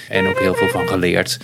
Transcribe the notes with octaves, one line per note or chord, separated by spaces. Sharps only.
A#4
C5
C5
A#4
C5
A#4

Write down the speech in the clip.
En ook heel veel van geleerd.